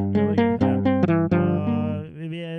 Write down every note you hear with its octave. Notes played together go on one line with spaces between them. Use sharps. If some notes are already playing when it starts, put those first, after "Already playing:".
Already playing: G2
G#3
A#3
G2 C4
C4
F3
E3
G2 F3
A#3